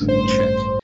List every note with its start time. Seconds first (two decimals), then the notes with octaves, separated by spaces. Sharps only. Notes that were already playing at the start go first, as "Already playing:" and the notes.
Already playing: A1 G2 D3
0.08 C5
0.38 C5